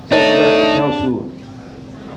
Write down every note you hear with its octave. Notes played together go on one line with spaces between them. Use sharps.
A3 D4 D#4 A4 C#5 A6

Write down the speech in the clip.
Celso, Celso,